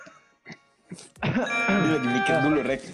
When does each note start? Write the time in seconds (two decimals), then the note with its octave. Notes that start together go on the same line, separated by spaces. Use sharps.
1.46 A#3 G#6 D7
2.06 G4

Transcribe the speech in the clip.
Dia lagi mikir dulu rek.